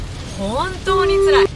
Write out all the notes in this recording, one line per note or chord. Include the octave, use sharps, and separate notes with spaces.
G4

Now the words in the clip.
本当につらい。